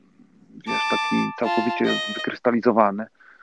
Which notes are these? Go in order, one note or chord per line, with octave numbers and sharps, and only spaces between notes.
A5 D6
F4 A5
D#5